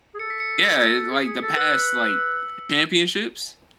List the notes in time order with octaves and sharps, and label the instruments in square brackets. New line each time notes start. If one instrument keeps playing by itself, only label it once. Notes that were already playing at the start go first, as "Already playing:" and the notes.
[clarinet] G#4
[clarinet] A4 [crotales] C#7
[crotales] B6
C#7
[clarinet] G#4
G#4
A4
[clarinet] B4 [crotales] E6